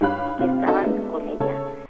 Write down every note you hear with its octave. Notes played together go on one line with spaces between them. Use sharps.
G2 G3 C#5 F5 B5 F#6
C3 C4 F4 G4 F5
D4 D#4 F#4 A4
G#3 A3 B3 D4
C#3 A4 C#5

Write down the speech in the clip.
y que estaban con ella,